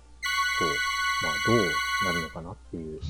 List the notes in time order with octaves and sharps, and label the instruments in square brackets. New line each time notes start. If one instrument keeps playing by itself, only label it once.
[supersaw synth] C#6 F#6 B6 C7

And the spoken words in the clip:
と、まあ、どうなるのかなっていう。